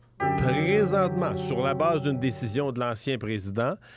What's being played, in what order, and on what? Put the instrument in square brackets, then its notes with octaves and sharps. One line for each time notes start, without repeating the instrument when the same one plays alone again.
[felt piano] F#2 D3 [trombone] F#3 [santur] G4 A4